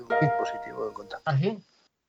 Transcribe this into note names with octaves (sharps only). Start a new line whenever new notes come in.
A#4 D#5 F5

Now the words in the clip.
un Sí. positivo en contra. ¿Ah, sí?